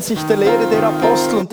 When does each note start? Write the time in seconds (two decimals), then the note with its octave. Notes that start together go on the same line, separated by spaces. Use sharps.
0.16 D#3
0.45 C4 F4 A#4
0.73 D#3
1.02 C4 F4 A#4